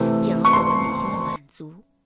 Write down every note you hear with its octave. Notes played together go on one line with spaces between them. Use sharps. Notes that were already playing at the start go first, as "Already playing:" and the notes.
Already playing: C3 E3 A3 C4
C#6
C6